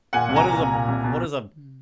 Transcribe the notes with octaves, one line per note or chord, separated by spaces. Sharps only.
A#2 F#5 G#5
C2
G#5 A#5
A#2
C2
A#2
C2
B2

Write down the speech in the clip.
what is a what does a